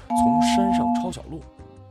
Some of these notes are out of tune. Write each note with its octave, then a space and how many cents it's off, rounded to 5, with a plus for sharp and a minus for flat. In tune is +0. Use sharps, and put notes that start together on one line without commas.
B3 -45 F5 +0 A5 -35